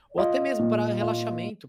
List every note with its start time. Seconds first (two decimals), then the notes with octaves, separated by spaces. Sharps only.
0.18 F4 D#5
0.59 A#2
1.01 F4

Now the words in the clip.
Ou até mesmo para relaxamento,